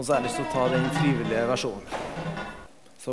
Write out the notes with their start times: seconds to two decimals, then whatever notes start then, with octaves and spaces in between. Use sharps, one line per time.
0.13 A#3
0.24 A#3
0.34 E4
0.44 D#4
0.54 G3
0.65 E3
0.74 D#3
0.84 C#3
0.95 D#3
1.05 G3
1.15 E3
1.25 G3
2.16 E3
2.25 G3
2.37 G#2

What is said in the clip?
så har jeg lyst til å ta den trivelige versjonen. Så